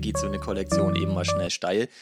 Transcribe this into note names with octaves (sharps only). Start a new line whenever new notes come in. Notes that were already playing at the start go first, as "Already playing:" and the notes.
Already playing: D2 D3 F#3
C#5
F#2 E3 D5
D5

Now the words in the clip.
geht so eine Kollektion eben mal schnell steil.